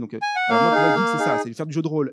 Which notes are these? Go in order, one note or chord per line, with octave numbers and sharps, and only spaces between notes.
G#5
F#5
A#3 F5
D#4 G#4
A#3
D#4 G#4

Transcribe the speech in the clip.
Donc, euh, alors, moi, pour moi, geek, c'est ça c'est faire du jeu de rôle,